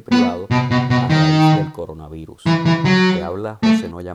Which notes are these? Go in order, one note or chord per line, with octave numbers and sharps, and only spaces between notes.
B3
B2
B2
B2
D#3
E3
E3
F#3
A3